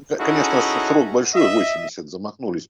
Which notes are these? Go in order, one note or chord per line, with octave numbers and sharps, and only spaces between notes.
C#4 D#4 E4 F#4 G#4 A4
D#5 E5